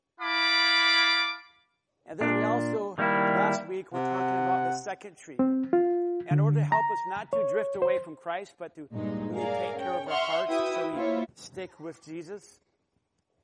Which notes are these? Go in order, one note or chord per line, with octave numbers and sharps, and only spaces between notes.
E4 F5 A5 B5 D6
A#2 D4
D#3 G3 A#3 D#4 E4
C3 F#5
C4
F4
D3
A#5
C#5
C5
G2 A#2 G#3 D#4
A#3 G#4 A#4 D5 F5
C#4 C#5 G5
E5 F#5 C6 C#6 F6
E4 F#4 B4 E5 G5 D#6
A#3 E4 F4 C5 C#5 E5